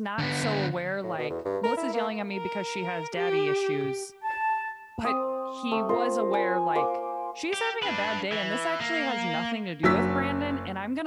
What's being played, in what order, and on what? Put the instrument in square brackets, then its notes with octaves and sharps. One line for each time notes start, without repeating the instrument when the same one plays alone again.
[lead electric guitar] D3 B3
[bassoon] A2
B2
E2
G2
A#4
E4
A#3
[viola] A#4
G4
[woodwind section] A5
[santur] C4 D#6
A3
F4 A#4 C5
B4 C5 G#5
A#3 C5 D6
[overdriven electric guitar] G4
D4 B4
E3
A#3
[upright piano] F#1 F#3 D4 E6 B6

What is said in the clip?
not so aware like Melissa's yelling at me because she has daddy issues but he was aware like she's having a bad day and this actually has nothing to do with Brandon and I'm going